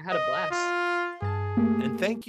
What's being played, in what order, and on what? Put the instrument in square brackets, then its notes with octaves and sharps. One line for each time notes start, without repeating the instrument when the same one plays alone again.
[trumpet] D#5
F4
[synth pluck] G2 A5 [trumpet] G#4
[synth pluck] A3 A#3 G4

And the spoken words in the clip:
had a blast. And thank